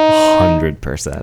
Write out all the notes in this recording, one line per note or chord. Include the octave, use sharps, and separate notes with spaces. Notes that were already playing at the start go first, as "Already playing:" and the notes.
Already playing: D#4